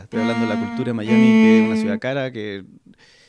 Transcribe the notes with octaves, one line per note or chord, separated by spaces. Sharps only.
A#3
A3